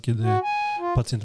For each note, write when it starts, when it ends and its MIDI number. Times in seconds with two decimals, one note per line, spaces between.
0.23 0.39 66
0.43 0.76 80
0.79 0.94 65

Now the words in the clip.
kiedy pacjent